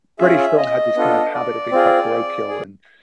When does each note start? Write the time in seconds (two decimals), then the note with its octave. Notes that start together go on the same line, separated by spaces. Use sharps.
0.19 C#4 F4 G#4 E5
0.39 E5
0.57 D#5
0.96 B3 D4 F4 A4
1.34 D5
1.72 C4 F4 G#4
2.49 G#4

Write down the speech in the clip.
British film had this kind of habit of being quite parochial and